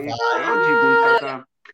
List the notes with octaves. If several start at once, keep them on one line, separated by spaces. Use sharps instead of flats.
A#4
E4
A#4